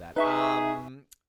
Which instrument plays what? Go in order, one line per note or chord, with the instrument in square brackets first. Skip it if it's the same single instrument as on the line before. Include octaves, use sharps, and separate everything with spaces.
[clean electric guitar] D#4 [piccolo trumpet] G#4 [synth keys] B4 E5 C#6